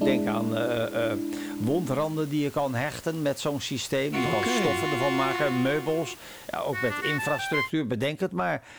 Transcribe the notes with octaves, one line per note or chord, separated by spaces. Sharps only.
G#3 D4 E4
F4 F#4
F#4
D4
F#4
A5
G5
C6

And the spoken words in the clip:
Denk aan eh, eh, wondranden die je kan hechten met zo'n systeem. Je kan stoffen ervan maken, meubels. Ja, ook met infrastructuur, bedenk het maar.